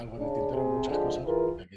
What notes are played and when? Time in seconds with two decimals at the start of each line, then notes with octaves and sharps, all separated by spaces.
0.18 C#3 D4
0.53 C3 G#4
0.91 D3 F3 G#3
1.25 E3 F4 G#4 A#4